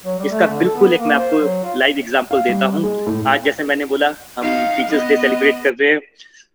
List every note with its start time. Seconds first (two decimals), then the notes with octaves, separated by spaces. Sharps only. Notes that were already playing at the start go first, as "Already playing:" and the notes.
0.04 F#3
0.19 G3
0.32 A3
0.49 D3
0.65 A4
0.76 B3
0.96 A#3
1.19 C5
1.42 F#3
1.64 F4
2.31 F5
2.49 G3
2.84 G#3
3.07 A2
4.41 D#4 F5
4.89 B3 D#5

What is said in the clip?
इसका बिल्कुल एक मैं आपको लाइव एग्ज़ाम्पल देता हूँ। आज जैसे मैंने बोला, हम टीचर्स डे सेलिब्रेट कर रहे हैं।